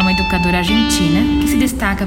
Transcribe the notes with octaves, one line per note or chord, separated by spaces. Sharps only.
A5
D4